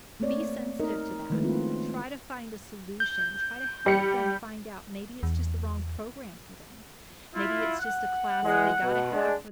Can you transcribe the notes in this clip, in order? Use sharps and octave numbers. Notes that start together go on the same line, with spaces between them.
A3 A#3 C4 C#5 D5
D#4 A#4 D#5
D#3 F3 G#3 A3 E4 B4
A#3 C4 F4
C#4
G6
G3 C#7
E2
E4 F4
F#5
E2 G#3
B2
G#3 D4